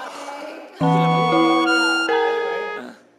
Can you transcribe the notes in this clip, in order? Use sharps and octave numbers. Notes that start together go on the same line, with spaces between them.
E3 B3 A5 C#6
E4
F6
G#4 A#4 G#5 A#5